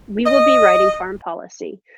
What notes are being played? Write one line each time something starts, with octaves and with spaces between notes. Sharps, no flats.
D#5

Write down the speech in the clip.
We will be writing farm policy.